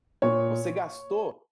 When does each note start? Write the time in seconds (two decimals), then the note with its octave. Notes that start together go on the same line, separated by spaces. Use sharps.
0.22 A#2 C#5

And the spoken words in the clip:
Você gastou